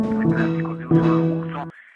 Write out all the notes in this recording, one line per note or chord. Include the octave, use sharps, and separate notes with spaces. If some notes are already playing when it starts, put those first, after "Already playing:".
Already playing: A3
E3
E3